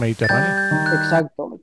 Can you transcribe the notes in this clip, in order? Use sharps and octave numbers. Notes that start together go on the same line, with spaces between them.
A6
G3 G6
G6
D#3
F#6